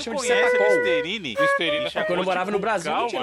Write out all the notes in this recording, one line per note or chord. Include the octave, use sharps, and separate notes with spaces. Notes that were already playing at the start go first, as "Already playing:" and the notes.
B4
C#5
D5
D#5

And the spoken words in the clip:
chama de Cepacol. Listerine? Listerine é Enxaguante Quando eu morava no Brasil, não tinha.